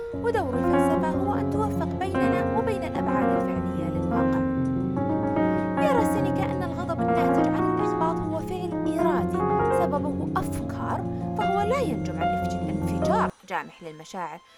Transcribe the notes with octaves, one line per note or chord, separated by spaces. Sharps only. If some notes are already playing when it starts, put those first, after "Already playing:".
Already playing: A#4
F#2
F#2
F3 C4
F4
F3 C#4
F#3 C4
F#2
C#3
F#2
F3
F2
C#3 C4
A#3
F2 C4
A#2
A#2
F#3 C#4
C4
F#3
A#3
F#3 C4
F2
D#3
F2
A#3
D#3 C4
F2
C3
F#3
G#2 C#4
D#4
G#2
C#4
F#3 D#4
F#3
F3 C#4
F2 D#4
C3 C#4
F2
A#2
A#2
F3 A#3
A#3
F3 C4
C#4
A#2 D#4
A#2 F#4
F3 G#4
F3
G#2
G#2
F3
D#4
F3
D#4
F#3 F4
F2
F#4
C#3 G#4
G#4
F2 A#4
C5
F#3
F#2
D#3
F#2
A#2
A#2
F3
F3
F#3 F5
F2
D#3
F2
F#3 F5
F2
D#3
F2
F#3 D#5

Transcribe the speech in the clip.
ودور الفلسفة هو أن توفق بيننا وبين الأبعاد الفعلية للواقع. يرى سينيكا أن الغضب الناتج عن الإحباط هو فعل إرادي سببه أفكار لا ينجم عن انفجار جامح للمشاعر